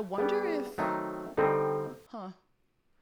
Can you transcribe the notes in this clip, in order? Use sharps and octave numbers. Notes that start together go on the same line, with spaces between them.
G3 B3 D4 G#4
D#3 F#3 A3 C4 D#4
D3 G3 C4 D#4 A4